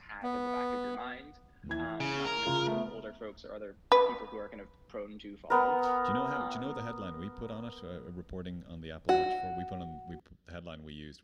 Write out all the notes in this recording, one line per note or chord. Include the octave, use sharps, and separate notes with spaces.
B3
E3 G#6
E3
C#3
A#4
C#3 F4 G#4
A3 B3
B4
B3 A#4
F#4